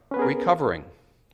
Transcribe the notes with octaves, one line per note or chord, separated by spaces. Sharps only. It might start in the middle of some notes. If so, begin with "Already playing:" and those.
B3 C#4 G#4 A#4 B4